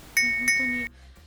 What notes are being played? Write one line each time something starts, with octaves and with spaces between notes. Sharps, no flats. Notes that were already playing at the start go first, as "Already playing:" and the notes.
A#6 C#7
A#6 C#7